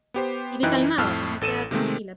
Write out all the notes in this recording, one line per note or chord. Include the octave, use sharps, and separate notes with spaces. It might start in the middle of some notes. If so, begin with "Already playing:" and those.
B3 G4 C5
F#2 E3 D#4 E4 G5 F#6
F2 A2 A5 E6 F6
A1 A4 D#7 E7
C3 D#3 G#3 A3 C4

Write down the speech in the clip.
y me calmaba, pues me quedaba tranquila.